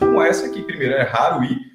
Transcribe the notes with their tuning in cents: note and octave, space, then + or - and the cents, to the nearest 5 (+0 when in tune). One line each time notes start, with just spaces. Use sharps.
E4 -25 G4 +5